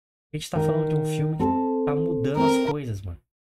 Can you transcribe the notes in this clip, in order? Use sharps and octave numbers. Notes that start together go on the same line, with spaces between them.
D#3
C4 A4
C4 A#4